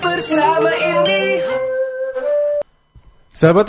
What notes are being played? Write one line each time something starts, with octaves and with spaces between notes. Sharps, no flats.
A#4
D#4
G4
A4
A#4
D#5
D5
D5
C5
C5
D5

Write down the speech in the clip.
bersama IndiHome. Sahabat